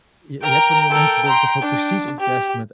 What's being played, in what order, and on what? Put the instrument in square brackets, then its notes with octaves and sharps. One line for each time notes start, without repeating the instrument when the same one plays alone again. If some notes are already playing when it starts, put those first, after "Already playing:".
[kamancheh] A#4 A#5 [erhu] G5
[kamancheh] A4 A#4
A#5 C6
D4
G4